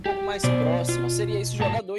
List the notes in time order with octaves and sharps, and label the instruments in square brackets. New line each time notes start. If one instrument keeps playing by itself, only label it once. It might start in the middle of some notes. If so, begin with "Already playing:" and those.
[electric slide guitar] G4
[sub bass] B2 [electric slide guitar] B3 C5 D5
[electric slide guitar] F4
G#2 A#3 A5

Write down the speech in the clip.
pouco mais próxima. Seria esse jogador,